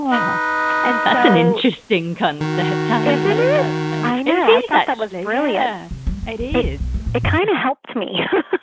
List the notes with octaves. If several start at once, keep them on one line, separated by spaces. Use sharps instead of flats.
D#4 B4 D#5
D#3 F#4
C3
G3
A#3
D#3
C3
C#2
B1
A3
A#2
F#2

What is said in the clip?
Oh. And That's so, an interesting concept. I isn't it? That. I know. I thought that was brilliant. Yeah, it is. It, it kind of helped me